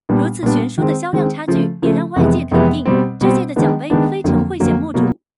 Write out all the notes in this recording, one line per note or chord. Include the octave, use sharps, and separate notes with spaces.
A#2 G3 B3 D4
A#2 G3 B3 D4
D#3 G#3 C4
D#3 G#3 C4
C#3 F3 A3
C#3 F3 A3
F2 C3 E3 G#3 B3
F2 C3 E3 G#3 B3
B2 G3 C4
B2 G3 C4
D#3 G#3 B3 D4
D#3 G#3 B3 D4
F2 D3 F#3 A#3
F2 D3 F#3 A#3
B2 F#3 A#3